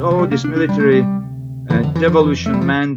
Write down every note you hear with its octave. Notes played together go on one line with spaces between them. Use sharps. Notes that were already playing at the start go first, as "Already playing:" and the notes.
Already playing: D2 C3
F3
G3
A#3
D4
D4
G3
A3
G3
F2 D3 E3
D3
E3
F3
E3
A3
G3
F3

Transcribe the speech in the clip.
oh, this military uh, devolution meant